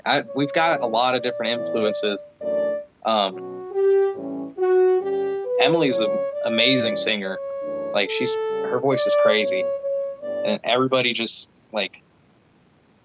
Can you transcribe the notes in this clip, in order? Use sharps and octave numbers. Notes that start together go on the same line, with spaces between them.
C#5
D2 C#3 G3 C#4
D5
A2 E3 B3
F#2 E3 A3 D4 D5
B2 F#3 C#4 F#4
G4
A2 E3 G3 C#4
F#4
G2 D3 G3 C#4 G4
B4
F#2 D3 F#3 A3 C#4 C#5
D5
F#2 E3 G3 C#4
C#5
F#2 E3 A3 D4
A4
C#3 G3 C#4
D5
A2 F#3 B3 C#5
C#5
A2 G3 B3 D4 D5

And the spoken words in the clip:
I we've got a lot of different influences. Um, Emily's an amazing singer. Like she's her voice is crazy, and everybody just like